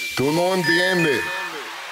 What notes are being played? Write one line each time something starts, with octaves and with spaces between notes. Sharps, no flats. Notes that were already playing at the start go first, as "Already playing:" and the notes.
Already playing: D7
A#5
A6
D#7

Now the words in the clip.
Tú no entiendes.